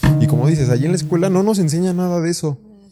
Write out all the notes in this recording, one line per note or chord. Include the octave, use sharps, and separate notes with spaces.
D3 D#3